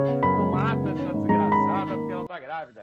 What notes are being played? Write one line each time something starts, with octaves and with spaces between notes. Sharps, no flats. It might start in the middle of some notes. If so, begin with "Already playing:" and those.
Already playing: C#3 C#5
B3
F#2 B5
G#3
C#3
B3
D#3
C#4
G#2
G#3 A#5
D#3
B5
C#4
D#3
A#3